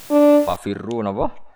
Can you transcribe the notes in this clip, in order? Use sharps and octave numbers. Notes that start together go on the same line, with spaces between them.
D4